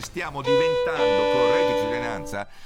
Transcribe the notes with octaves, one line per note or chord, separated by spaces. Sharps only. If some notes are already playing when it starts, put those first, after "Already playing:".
B4
D4 B4